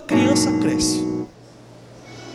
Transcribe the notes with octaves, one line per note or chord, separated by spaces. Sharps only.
G#2 B2 F#3 A#3 D4 D#4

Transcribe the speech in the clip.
criança cresce.